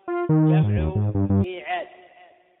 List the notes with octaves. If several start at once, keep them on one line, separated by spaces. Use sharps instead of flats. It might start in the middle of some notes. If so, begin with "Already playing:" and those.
F4
D#3
G#2
D#2
G#2
G2
G2